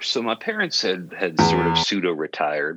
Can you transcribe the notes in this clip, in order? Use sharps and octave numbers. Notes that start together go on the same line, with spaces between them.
E2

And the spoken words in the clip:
So my parents had had sort of pseudo retired.